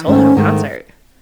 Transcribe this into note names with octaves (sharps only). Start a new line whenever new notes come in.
G#2 D#3 A3 C#4
G#2 D#3 A3